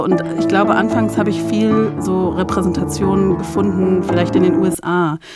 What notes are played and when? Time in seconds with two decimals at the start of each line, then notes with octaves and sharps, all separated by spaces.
0.11 E3 D5
0.38 A2 E5
0.64 A3 E5
0.91 A1 E5
1.17 E3
1.44 A2
1.71 D3 D6
1.97 D2
2.24 E1
2.49 E1 D6
2.77 D3
3.02 D2
3.30 E3
3.55 G2
3.82 G3
4.09 A1 C5
4.35 E3